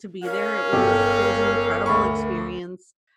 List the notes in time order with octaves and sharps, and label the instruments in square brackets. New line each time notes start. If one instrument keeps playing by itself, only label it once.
[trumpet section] C#4 F5 [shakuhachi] A#4
[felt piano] G1 A4 D6 [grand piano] G4
[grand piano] D2 B5 C#6